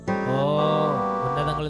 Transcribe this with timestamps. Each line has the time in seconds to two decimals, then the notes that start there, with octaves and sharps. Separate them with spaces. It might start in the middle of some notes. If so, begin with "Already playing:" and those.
0.08 F2 G3 C4 D#4 C#5
0.57 A#3 B3 F#4 G4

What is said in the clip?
ഓ ഉന്നതങ്ങളിൽ